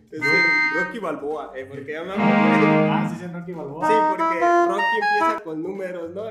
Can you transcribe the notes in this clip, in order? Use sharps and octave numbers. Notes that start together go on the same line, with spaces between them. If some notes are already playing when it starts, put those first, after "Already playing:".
D#4 C7
D#3 G#3 A#3
D#4
E4
F4
A#5
G#5
E4